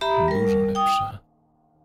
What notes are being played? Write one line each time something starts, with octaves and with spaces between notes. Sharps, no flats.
G4 E5 A#5 B5
G3 A#4
G5 D#6